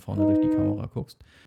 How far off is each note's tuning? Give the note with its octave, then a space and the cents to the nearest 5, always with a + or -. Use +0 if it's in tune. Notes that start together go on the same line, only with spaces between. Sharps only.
D#4 +0 B4 +25